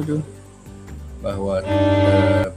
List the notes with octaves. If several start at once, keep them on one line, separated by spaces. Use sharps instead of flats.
G2 G3 D4 D#4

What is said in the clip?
tuh bahwa eh,